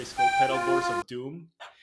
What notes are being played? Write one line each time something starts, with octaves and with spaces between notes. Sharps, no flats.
G5
F4